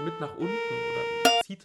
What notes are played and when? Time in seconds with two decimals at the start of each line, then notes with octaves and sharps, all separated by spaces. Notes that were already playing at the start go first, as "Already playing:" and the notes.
Already playing: A4
0.43 A#4
1.25 F5